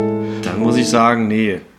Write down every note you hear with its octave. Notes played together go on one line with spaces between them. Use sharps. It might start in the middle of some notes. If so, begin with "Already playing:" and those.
Already playing: A2 G#3 A4
D#3 A3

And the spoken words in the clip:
dann muss ich sagen, nee.